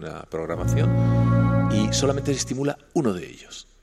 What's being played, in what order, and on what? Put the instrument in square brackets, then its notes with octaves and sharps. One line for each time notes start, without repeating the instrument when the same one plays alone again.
[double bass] A#1 C#4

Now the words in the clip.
la programación, y solamente se estimula uno de ellos,